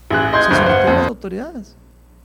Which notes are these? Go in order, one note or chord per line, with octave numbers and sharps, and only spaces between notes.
A1 G#4 F#6
D#5 C6 G6 G#6
D2 G2 C5
C5 F#5
F2